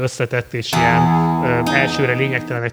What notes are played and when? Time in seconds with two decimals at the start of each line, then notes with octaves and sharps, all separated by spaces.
0.73 E2 E4 G#4
1.66 D#4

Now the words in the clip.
összetett és ilyen ö, elsőre lényegtelenek